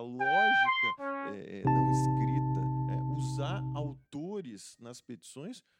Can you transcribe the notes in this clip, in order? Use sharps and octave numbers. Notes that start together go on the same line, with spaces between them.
G5
C6
C#4
A1 C3 D#4 A5